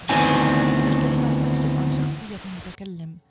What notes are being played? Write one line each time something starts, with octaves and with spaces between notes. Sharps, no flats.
D2 D#3 E3 B3 C4 G#5